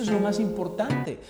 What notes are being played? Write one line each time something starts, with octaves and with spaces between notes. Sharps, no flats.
F3 G#3
C#3 B3 F#4 B5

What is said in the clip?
es lo más importante.